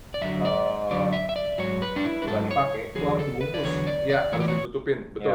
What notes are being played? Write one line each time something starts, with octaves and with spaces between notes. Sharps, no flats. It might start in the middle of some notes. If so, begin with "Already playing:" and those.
D5
F#2 D3 F#3 E5
D5
F#2 D3 F#3 D5
E5
E5
D5
G#2 F#3 C#5
B4
D4
E4
B4
G#2 F#3 A4
C#5
E2 D3 F#3 G#4
A4
B4
D5
E2 D3 F#3 C#5
D5
D5
A2 E3 C#5
D5
C#5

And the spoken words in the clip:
eh, nggak dipakai itu harus dibungkus Ya, harus ditutupin, betul.